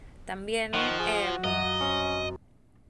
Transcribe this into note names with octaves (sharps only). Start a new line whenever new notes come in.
D#3 F3 F#5 C#6 D#7
G#4
F#4
F#2 D#5 F5
C4 C#4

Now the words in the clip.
también em,